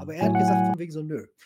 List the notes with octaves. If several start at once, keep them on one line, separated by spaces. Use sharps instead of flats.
A2 F#3 G#5
F#5
G#5